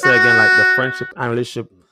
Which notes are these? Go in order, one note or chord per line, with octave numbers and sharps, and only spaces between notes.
F#4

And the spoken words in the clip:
said again, like the friendship and relationship